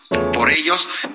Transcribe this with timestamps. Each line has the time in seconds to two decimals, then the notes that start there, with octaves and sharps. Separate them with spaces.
0.11 E2 C#3 F3 A3 C#5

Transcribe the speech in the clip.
por ellos,